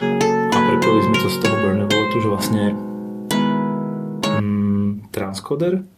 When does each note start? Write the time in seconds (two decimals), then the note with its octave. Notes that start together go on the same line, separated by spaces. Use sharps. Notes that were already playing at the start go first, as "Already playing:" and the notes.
Already playing: C#3 F#3 A#3 G#4
0.21 A4
0.52 C#3 F#3 A#3 B4
0.82 C5
1.14 A#4
1.42 B2 G#3 C4 D#4 C#5
1.90 C5
2.37 B2 G#3 C4 D#4
3.30 D#3 G#3 B3 E4 B4
4.22 D#3 G#3 E4 C#5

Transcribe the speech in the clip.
a prepojili sme to z toho burner walletu, že vlastne mm, transkoder